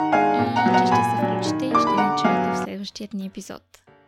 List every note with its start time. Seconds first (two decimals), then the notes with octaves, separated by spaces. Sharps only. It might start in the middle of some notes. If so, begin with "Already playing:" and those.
Already playing: D#3 F#5 A#5
0.12 G#3 D4 F5 G#5
0.39 A#2
0.56 F#5 A#5
0.66 F#3 B3
0.74 F#5 A#5
0.91 A#2 G#5 B5
1.18 F#3 D4
1.45 D#3
1.71 A#3 D4 D6
1.87 B5
1.97 D3 F#5 A#5
2.24 F#3 B3 F5 G#5